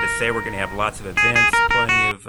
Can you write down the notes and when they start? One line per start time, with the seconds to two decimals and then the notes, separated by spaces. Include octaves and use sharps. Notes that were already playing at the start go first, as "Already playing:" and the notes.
Already playing: A#4
1.17 G#4
1.36 G#4
1.53 A#4
1.71 A#4
1.89 F#4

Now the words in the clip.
to say, we're going to have lots of events, plenty of